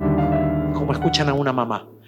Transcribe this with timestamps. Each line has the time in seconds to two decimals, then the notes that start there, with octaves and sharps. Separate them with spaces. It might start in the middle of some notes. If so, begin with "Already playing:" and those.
Already playing: D#2 D3 G3 E5
0.18 F5
0.32 E5
1.02 F#5